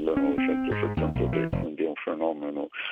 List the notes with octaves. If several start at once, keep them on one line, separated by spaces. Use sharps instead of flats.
C#4
C4
G#2
D#2
B1
E3
F1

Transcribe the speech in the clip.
1973, quindi è un fenomeno